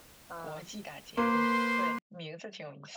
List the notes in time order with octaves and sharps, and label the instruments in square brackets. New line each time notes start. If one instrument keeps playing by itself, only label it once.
[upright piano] A#3 [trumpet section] B4 C5 C6